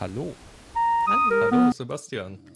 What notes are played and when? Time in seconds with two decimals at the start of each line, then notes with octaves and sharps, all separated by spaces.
0.76 A#5
1.07 D#6
1.30 A#4
1.52 B3